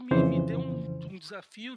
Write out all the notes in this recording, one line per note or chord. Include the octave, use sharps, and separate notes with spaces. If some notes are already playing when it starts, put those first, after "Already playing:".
F2 C#3 E3 C5